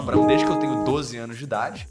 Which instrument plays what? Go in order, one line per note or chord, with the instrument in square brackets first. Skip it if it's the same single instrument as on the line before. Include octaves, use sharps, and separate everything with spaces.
[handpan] D#4 G#4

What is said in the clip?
Abramo desde que eu tenho 12 anos de idade.